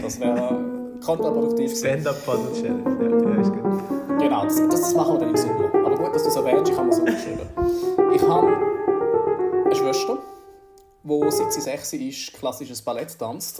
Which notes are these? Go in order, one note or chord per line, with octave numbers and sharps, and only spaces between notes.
B3
B3
A3
A#3
A3
A#3
B3
C4
A#3
A#3
G#3
G3
G3
C#4
C#4
D4
D#4
D#4
F4
F4
E4
E4
D#4
G#4
A4
G#4
G4
G#4
A4
A#4
A4
G#4
G4
F#4
F4
E4
F4
F#4
G4
F#4
G4
A4
G4
G#4
G#4
G4
A#4
A4
G#4
F#4
F#4
G4
G#4
G#4
A4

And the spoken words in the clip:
Das wäre kontraproduktiv Stand-up-Paddle Challenge, ja, ja, ist gut. Genau, das, das, das machen wir dann im Sommer. Aber gut, dass du es erwähnst, ich habe mir so geschrieben. Ich habe eine Schwester, wo seit sie 6 ist, klassisches Ballett tanzt.